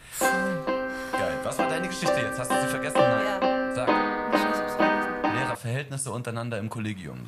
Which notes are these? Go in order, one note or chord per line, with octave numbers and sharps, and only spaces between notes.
C4 G4 C5
C4 G4 C5
C4 G4 C5
C4 G4 C5
C4 G4 D5
C4 G4 D5
C4 G4 D5
C4 G4 D5
D#3 G#3 B3 D#4 G4
D#3 G#3 B3 D#4 G4
D#3 G#3 B3 D#4 G4
D#3 G#3 B3 D#4 G4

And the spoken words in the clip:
Voll. Geil. Was war deine Geschichte jetzt? Hast du sie vergessen? Nein. Ja. Sag. Nee, scheiße, ich hab sie vergessen. Lehrerverhältnisse untereinander im Kollegium.